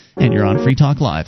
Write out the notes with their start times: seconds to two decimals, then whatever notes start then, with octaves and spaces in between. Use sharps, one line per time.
0.17 F#3 D#4 G#4 C#5
0.55 A#3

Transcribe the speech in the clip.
and you're on Free Talk Live.